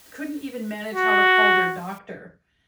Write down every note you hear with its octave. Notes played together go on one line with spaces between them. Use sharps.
F#4